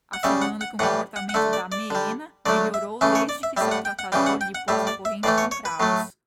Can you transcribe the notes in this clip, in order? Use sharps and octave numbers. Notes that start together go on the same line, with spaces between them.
F#5
C#3 G3 E5
F#5
F#5
A2 E3 G3 F#5
F#5
F#5
D3 A3 E5
D5
D5
D3 G3
D3 F#3 A3 D5
E5
C#3 E3 A3 E5
C#5
D5
E5
A2 G3 E5
F#5
G5
F#5
C#3 E3 G3 G5
F#5
G5
F#5
A2 G3 E5
D5
E5
A2 E3 A3 D5
C#5
C#5
B4
A2 F#3 A3